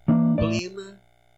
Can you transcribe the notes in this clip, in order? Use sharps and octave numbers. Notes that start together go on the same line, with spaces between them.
E3 A#3 D4
A2 D5